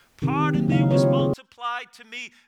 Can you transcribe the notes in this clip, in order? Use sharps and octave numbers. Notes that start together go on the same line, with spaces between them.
C3 D#3 C4
C4
F#3 A#3
C#3 D#4 E4 F5
A3 C4 F4 G4 B4 C#5
G#4